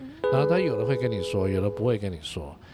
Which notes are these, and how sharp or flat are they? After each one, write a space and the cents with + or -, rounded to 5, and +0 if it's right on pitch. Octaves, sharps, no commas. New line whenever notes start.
G#4 +0 B4 +15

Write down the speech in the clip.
然后他有的会跟你说，有的不会跟你说，